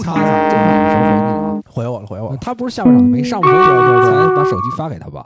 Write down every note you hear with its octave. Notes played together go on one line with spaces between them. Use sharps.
D#3 G#3 D4
B3
F#4 C#6 D6